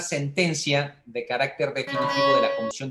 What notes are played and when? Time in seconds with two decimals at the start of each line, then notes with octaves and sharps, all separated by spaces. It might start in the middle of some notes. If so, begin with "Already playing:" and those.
1.87 C#4
1.94 B2
2.02 D3
2.09 C#4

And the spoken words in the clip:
sentencia de carácter definitivo de la comisión